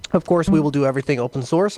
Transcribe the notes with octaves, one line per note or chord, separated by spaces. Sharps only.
G3